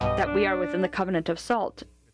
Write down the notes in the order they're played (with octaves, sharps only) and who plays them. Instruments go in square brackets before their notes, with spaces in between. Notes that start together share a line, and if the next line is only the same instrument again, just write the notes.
[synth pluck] B1 G2 B2 [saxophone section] G4 D#5
[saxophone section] D4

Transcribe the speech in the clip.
That we are within the covenant of salt